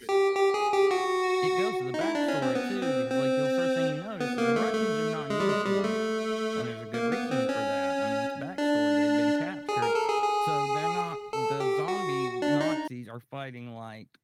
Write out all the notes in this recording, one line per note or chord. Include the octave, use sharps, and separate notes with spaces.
G4
G4
G#4
G4
F#4
D#4
E4
D4
C#4
C4
B3
C4
C4
B3
A#3
A3
A3
G#3
G3
G#3
G3
A3
A#3
B3
C4
C#4
D4
G#4
A#4
A4
G#4
G#4
A4
G4
F#4
D4
D#4